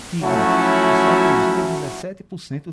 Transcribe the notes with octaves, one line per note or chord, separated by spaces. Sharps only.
F3 F#3 A3 C#4 E4 F#4